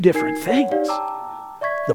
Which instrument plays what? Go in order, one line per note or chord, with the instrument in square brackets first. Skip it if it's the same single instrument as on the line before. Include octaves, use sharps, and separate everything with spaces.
[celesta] D#4 A#4 G#5 G#6 C7
C#5 F#5
D#4 G4 D5 F5
G5 A5 A#5 D6 E6
D5 E5 C#6 G#6 B6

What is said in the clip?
different things. The